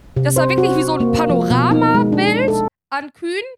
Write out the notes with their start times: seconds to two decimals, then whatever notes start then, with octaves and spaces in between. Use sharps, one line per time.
0.16 C3
0.36 C5
0.58 F#4
1.00 A#3
1.30 F3
1.50 B2
1.71 D#4
1.95 G#3
2.12 D4
2.48 A4